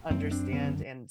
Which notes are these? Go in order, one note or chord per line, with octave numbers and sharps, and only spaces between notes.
F#2 A#3 C4
C4 D4
D3 B3 C#4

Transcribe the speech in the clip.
understand and